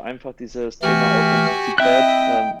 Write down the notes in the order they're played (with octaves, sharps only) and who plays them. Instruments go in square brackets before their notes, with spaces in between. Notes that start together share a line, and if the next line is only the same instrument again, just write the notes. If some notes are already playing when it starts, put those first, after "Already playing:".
[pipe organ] E3 A3 F6 [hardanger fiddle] F#4 G#5 [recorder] G4
[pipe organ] C4 [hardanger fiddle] E4 D#5 [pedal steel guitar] E5 F#6 [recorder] G5